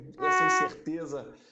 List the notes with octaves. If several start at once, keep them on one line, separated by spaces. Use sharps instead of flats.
F#4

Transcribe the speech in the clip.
essa incerteza,